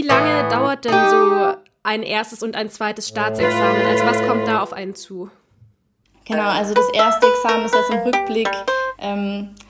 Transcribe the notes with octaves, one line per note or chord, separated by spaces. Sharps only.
A2 E3 B3
D#4 G4
A2
F4 B4
D#3
B4
E5
B4
A#4
B4
A#3
G4
G3
C5